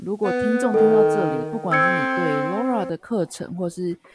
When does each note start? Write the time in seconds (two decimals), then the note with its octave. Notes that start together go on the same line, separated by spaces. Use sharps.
0.24 B3
0.74 D#3 A4
1.72 C4 E6 G#6 C#7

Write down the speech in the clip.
如果听众听到这里，不管是你对 Laura 的课程，或是